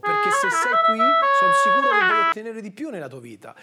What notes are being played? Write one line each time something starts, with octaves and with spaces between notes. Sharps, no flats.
G#4
C#5
B4
E4
B4
E5
E5
E5
C#5
C#5
G#4
F#4
E4